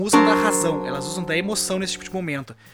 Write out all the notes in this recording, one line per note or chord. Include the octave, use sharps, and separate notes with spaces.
F#3 D4 A#4 C5